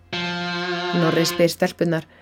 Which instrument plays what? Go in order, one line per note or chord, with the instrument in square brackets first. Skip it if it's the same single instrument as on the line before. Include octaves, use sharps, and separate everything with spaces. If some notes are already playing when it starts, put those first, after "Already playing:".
[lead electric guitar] F3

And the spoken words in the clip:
Norri spyr stelpunar